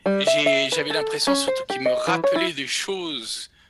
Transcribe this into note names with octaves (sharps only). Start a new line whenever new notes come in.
G3
E5
E5
B4
A4
C#4
C5
G4
D#5
E3
C#5
E4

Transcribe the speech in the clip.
j'avais l'impression surtout qu'il me rappelait des choses